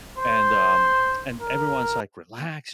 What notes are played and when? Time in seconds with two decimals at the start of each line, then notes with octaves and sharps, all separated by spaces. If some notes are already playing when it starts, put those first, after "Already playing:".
0.18 C5
1.41 A#4